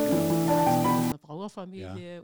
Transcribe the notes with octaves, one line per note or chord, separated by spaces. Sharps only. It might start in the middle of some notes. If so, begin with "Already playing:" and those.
Already playing: A3 D4
E3
E3
D4 A5
A5
B2 G5
B2 B5